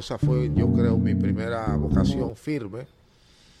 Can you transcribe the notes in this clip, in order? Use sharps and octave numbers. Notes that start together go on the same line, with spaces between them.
D2 D3
F#2 B2 A3 A#3
D2
C2 F#2 E3
C#3